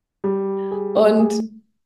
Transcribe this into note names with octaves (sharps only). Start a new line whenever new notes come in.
G3
G#4
G#4